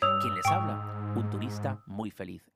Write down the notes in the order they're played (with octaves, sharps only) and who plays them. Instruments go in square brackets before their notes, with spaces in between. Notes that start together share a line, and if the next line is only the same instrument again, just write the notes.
[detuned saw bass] G2 [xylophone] C#5 [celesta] D#6 E6 F7
[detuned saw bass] G#2 [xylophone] G5 C#6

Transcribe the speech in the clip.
¿Quién les habla? Un turista muy feliz.